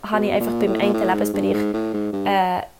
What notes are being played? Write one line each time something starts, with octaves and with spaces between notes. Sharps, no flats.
B2
A#2
A2
A#2
A2
G#2
G2
G#2
A2
G#2
G2